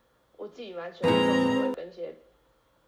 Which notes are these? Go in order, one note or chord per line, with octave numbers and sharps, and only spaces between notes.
F2 A#2 G#3 C4 E4 G#4 B4 A#5